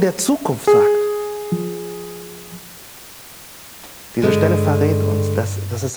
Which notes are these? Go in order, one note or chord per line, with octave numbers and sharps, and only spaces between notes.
G#4
F3
G2 D3 G#3